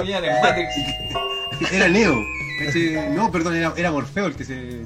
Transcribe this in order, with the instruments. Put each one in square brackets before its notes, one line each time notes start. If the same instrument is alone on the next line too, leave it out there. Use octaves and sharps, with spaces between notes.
[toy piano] B4 D#5 F#5 [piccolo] A#6
[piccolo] B6
C7
F7
[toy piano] G4 C5 F5 A#5 C#6
[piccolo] E7
E7
D#7
[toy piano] D#4 F#4 B4 [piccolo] D7
[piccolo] D#7
C#7
B6
[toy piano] C5 D#5 G#5 C#6 [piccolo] A6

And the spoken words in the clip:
en Matrix. Era Neo. Ese- no, perdón, era, era Morfeo el que se.